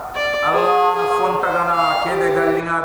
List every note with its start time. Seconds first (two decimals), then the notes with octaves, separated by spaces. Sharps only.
0.15 D5
0.53 G#4
0.96 G#4
1.42 C5
1.74 F5
2.11 G4